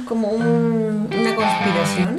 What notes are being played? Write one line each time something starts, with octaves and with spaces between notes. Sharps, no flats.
E3 A#4
G4
G#2 G5 A5
G2 F5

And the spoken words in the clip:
como un- una conspiración